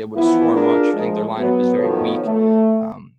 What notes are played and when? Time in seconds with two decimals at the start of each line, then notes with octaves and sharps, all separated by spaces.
0.15 E3 F3 B3 E4
0.53 D4 F4 G#4 A#4
0.94 F3 G#3
1.38 F#3 B3
1.77 B2 D#3 F3 B3 A4 C#5
2.23 A3